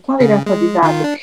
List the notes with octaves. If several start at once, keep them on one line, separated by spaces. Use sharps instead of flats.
C#3
G#3
D#3 F4
D4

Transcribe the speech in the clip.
Quando ele é atualizado,